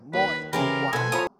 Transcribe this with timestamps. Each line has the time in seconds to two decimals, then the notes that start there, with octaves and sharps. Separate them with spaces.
0.14 D#2 B4
0.53 C#3 E3 G4 G#4 A#4 C5 B5
0.93 B2 A4 C5 F#5 G#5 B5
1.12 F3 C#5 A#5 B5 D#6